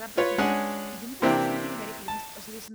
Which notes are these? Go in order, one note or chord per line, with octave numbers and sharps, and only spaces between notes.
F4 B4 C#5
G#3 C#4 D4 F#5 G#5
C3 E3 A#3 C4 D4 G4
A5